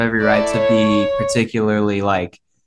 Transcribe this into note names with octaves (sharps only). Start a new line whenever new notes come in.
A3 E4 A4 D5
C#5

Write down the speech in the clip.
every right to be particularly like